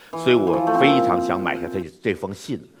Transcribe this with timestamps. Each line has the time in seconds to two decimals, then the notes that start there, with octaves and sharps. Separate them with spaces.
0.13 E3
0.47 E3
0.53 F3
0.67 A3
0.75 C4
0.80 A#3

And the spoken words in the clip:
所以我非常想买下他这封信，